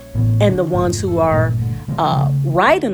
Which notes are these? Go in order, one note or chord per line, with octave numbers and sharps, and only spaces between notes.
A1 A2 B3
D3
F1 G#2 A3
G1 A#2 A3
D3 F3 G#3
C#3 A3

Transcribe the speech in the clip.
And the ones who are uh, writing